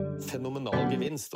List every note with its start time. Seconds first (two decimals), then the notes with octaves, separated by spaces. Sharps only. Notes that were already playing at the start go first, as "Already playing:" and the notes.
Already playing: F#2 D3 G3
0.72 F#2 B2 D3 G3 B3